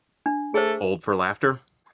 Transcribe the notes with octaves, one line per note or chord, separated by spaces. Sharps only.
D4
A3 G#4 C5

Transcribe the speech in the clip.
Hold for laughter.